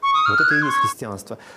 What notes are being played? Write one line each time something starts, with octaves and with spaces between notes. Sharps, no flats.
C#6
D#6
F6
F#6
G#6
C6
C#6